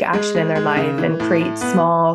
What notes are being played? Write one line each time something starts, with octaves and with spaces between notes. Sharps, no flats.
G#3
G#3
G#3
C#3
E3
A2
A2
B3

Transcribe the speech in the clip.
action in their life and create small,